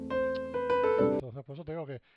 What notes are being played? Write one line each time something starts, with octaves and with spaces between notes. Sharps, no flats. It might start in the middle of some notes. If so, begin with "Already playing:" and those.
Already playing: E2 A3 C4
C5
B4
B4
A4
C3 G3 D4 A4